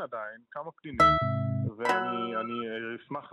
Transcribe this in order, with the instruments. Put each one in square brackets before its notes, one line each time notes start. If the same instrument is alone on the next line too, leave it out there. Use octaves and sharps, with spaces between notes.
[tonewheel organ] D2 D#3 [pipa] E5
[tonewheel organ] G#2 C3
[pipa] F#3 B5 [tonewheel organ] E6